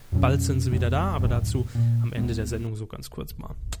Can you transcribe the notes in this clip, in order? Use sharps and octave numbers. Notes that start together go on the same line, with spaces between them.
F2 B2 F#3 C#4
G#1 F2 G#3 B3
C#2 F#2 A2
A#2
D1 G#3 B3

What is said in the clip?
Bald sind sie wieder da, aber dazu am Ende der Sendung so ganz kurz mal